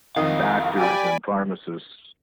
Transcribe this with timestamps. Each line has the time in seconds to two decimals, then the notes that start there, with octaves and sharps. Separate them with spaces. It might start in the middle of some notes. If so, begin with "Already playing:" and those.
0.16 C2 F2 D#3 D#5 F5
0.78 G4 D5 G#5 B5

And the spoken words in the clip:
doctors and pharmacists.